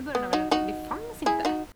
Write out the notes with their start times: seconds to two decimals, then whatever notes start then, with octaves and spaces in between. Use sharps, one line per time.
0.15 B3
0.33 D#4 F#4
0.51 D#4 F#4
1.26 E4 G#4
1.45 D#4 F#4